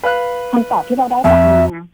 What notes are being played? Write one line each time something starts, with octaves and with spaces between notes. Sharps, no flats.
B4 F5 F#6
F2 E5